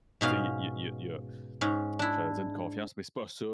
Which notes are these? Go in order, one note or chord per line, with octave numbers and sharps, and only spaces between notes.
G#2 B2 C#4 F5
G#2 C#4
D4 E4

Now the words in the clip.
il y, y, y, a, j'allais dire une confiance, mais c'est pas ça.